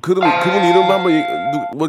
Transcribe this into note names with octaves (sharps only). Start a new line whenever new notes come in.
F5 A5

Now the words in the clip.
그분 그분 이름 한번 뭐